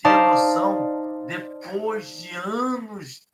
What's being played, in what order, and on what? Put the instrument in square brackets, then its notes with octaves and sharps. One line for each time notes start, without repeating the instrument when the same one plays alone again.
[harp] D#4 C5 D5 F5 A5